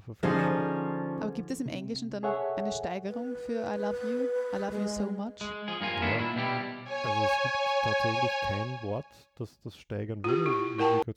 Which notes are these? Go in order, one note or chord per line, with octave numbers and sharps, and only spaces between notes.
D3 F3 C#4 D#4 G#4 C5
C3
G#4 A4 C#5 E5 F#5 G#5
B4
G#3
G#3
F3 G#4
G2 A#3 F4 G#5
D#3 A#3 B3 D4 E4
A#2 E4
B2 G3 E4 G4
C#5 G#5
F4 G4
E4
E4 A#4 F#5 G5 A5